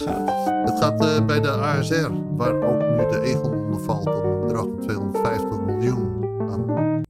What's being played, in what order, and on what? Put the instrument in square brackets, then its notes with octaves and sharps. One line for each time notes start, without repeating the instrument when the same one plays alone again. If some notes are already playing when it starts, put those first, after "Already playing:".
Already playing: [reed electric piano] D4 A4
[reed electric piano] G3 [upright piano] F#5
[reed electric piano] C5 [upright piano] G5
[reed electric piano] D#4 [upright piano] F#5
[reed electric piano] A3 [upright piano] F#5
[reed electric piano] A2 [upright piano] D#5
[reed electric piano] A3
A2
A4
G3
D#3
D4
F#3
D3
[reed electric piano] D#4 [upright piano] C5
[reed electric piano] A3 [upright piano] D5
[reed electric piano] D#3 [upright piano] D5
[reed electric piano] A4 [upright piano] C5
[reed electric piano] A3
D3
D#4
F#3
D#3
[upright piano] A#4 [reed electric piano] D5
[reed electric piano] F#4
A#3
G3
C4
G3
[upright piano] A4 [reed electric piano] A#4
[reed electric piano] C4
A3
F#4
G3
A2
G4
A3
A#2
[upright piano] D4
[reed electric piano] D#3 [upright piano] D#4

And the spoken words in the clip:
gaat. Het gaat uh, bij de ASR, waar ook nu de Egon onder valt, om een bedrag van 250 miljoen aan